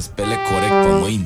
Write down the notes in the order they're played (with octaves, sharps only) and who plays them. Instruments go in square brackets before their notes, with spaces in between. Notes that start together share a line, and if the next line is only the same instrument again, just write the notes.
[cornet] G4
[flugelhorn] G3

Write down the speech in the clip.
spele corect pe mâini?